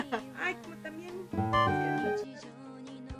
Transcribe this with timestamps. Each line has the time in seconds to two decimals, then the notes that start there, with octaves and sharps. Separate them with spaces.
1.33 A2 E4
1.53 D5 C6
1.67 D3 F#4 G5
2.03 G#4 D#5